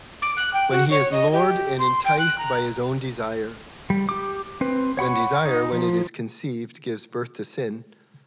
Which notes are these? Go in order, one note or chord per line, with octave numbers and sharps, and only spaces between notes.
D6
F#6
G5
F#4
C#5
D#5
G4
C6
G5
F#6
A#5
G3
G4 D6
C4 B4
C#5 F#5 B5 C#6
D#4
F3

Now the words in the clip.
when he is lured and enticed by his own desire, then desire, when it is conceived, gives birth to sin,